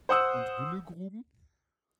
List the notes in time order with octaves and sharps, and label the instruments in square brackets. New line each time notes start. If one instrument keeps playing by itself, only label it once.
[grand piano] C5 F#5 D#6 E6